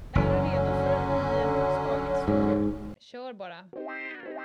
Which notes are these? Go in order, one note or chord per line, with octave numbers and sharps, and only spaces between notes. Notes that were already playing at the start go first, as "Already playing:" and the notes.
F#1 D3 E3 F#3 C#4
G#2